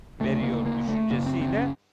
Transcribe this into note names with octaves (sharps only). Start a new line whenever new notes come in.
D2 C#3 A3
A#3
A#3
A3
F#1 F2 C#3 A#3
C4
C4
C#4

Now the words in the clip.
veriyor düşüncesiyle